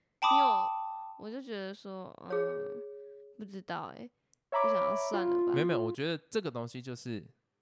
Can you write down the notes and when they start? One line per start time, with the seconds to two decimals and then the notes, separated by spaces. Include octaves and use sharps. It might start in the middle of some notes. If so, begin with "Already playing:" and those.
0.22 G5 A5 B5 D6 D#6
2.30 G#4 C#5
4.52 C#5 E5 A#5 B5 D6
5.14 F4